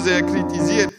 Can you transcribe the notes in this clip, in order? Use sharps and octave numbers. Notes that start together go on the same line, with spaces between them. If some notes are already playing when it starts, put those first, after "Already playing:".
Already playing: F2
F3 D4 F4
F2
F3 D4 F4